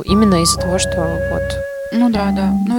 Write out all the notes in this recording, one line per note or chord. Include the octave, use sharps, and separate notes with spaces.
C#2 G2 D#3 D6
C2 F#2 F3 C#5
D2 G3